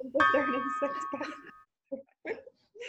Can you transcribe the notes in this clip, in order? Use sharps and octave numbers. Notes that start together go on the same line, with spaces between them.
C#6 D#6 G6 A6